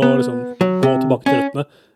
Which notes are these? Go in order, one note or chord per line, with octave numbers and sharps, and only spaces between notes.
B3
F#3
C3
C#4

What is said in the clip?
å liksom gå tilbake til røttene.